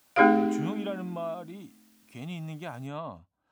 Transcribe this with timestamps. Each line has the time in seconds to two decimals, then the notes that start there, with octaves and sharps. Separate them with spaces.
0.16 A3 C4 D#4 G4 G#4 F5